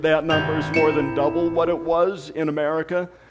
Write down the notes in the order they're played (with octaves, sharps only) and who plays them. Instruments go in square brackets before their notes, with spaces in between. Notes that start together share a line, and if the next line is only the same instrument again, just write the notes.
[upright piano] G#1 G6 F7 [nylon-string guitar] G2 C3
[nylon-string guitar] A2 C4 A#4 [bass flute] E4 [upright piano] C#7 E7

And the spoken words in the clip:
That number is more than double what it was in America